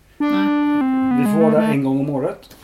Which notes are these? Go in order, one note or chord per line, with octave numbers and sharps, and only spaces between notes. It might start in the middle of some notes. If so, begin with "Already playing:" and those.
D4
C4
B3
G#3
A3
A3